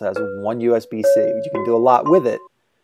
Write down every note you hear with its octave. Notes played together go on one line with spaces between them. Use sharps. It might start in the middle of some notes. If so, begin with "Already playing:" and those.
B4
C#5
F#4
C6